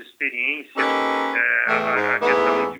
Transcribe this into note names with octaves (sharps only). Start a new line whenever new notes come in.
A#3 C#4 D#4 G4 A4 B4
E2 A2 E3 A3
G#2
E2 G#2 E3 A3 B3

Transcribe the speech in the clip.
experiência, é, a, a, questão de